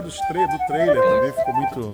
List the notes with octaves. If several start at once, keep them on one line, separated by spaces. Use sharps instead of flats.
G5
A5
G5
F#5
F#5
E5
D5
C5
E5
G5
A5
G5